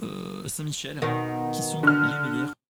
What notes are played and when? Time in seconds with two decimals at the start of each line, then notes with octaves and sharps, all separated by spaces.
1.02 B2 D#3
1.83 D3 F6